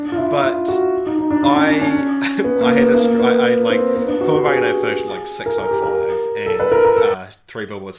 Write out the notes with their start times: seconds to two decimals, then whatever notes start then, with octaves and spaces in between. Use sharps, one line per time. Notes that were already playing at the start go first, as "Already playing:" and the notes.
Already playing: D4
0.12 F4
0.17 E4
0.43 F4
0.68 F#4
1.07 D#4
1.19 D#4
1.30 D4
1.43 D4
1.56 C#4
1.68 D4
1.81 C#4
2.44 B3
2.61 A#3
2.77 B3
2.95 A#3
3.20 B3
3.70 C4
3.96 B3
4.08 D4
4.21 F#4
4.33 G4
4.45 G#4
5.46 A#4
5.58 A#4
5.71 G4
5.83 A#4
6.46 A4
6.60 B4
6.72 A#4
6.85 A#4
6.96 A4